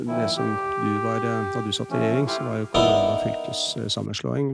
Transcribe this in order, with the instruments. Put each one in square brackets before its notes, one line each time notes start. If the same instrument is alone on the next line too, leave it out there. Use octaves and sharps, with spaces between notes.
[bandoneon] A#2 D#3 F3 E4
G4
E3 F3 A3 C#4
E4 F4 G4 F5
[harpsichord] B3 D#4 E4 A4 A#4 D5